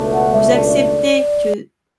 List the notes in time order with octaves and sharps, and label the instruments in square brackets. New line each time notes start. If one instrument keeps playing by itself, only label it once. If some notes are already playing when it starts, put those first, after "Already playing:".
Already playing: [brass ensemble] C#2 B2 A3 D4
[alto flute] F#5
E5
D5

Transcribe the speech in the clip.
vous acceptez que